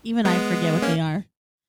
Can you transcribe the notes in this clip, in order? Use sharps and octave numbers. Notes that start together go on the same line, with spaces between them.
G#3 B3
A#3 C#4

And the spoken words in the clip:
even I forget what they are.